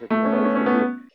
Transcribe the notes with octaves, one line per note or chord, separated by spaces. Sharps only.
A3
C#4
B3
C#4
C#4
B3